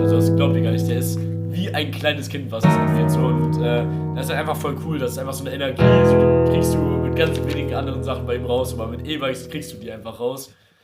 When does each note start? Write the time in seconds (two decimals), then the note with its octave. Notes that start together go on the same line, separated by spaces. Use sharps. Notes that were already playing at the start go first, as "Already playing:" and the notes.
Already playing: G#2 E3 B3 E4
2.62 F#2 D#3 F#3 A3 D#4
5.78 E2 B2 G#3